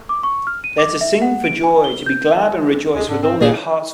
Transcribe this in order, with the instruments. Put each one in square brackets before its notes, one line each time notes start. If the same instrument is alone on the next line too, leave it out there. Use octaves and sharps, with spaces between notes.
[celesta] D6
C#6
F6
D#7
D6
E5
F#5
D7
G#5
G7
G6
[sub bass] D2 [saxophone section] C3 G#3
[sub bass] G#2 [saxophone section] D3
[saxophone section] C4
[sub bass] G#1 [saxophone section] G2 [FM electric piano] A#2 [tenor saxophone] G#4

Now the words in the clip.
They're to sing for joy, to be glad and rejoice with all their hearts,